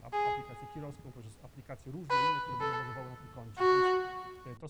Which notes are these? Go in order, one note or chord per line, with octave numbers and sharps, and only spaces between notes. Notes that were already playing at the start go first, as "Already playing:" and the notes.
G#4
B4
A4
F#4